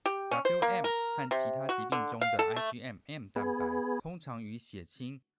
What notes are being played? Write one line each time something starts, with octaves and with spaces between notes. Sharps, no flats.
G4
C#4
C5
A#3
A#4
C3
F#4
D3
F5
A4
A3
B3 G#4